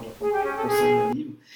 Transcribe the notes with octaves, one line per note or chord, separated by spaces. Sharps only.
G#4
G4
C#4
A4
G#4